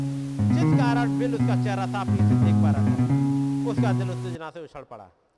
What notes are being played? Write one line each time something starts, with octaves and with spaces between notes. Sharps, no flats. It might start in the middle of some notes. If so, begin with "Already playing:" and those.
Already playing: C#3
G#2
B2
D#3
C#3
B2
G#2
G#2
B2
G#2
G#2
B2
B2
C#3
B2